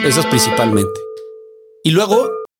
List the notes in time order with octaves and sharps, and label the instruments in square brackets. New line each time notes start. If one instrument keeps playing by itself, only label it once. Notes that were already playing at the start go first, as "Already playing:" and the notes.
Already playing: [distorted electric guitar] A3
[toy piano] G4
B4
A4
B4
A4
B4
A4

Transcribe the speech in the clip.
esas principalmente. Y luego